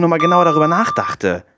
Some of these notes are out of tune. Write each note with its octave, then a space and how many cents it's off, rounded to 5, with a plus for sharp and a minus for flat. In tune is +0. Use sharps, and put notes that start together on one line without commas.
D6 +15